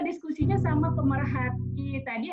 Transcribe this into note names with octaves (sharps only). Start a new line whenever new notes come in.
F#1 B2 E3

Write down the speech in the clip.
diskusinya sama pemerhati tadi